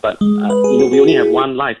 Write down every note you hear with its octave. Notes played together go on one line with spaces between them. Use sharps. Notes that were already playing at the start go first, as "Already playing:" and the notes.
G#3
B4
G#4
F#4
G#4
E4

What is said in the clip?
But uh, you know, we only have one life.